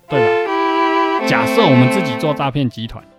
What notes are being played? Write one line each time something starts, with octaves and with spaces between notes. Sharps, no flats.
F4 A4
E4 G4
A3 C4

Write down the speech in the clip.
对吧？假设我们自己做诈骗集团。